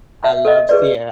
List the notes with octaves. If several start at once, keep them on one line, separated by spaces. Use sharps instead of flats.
E5
A4 D#5
G#4 B4 D5